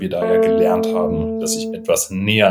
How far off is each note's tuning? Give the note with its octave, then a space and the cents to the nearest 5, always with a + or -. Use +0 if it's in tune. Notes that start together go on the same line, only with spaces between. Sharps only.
A3 +25